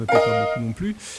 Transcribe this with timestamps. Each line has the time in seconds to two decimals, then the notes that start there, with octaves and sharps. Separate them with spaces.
0.08 F5
0.12 A#4
0.15 D#5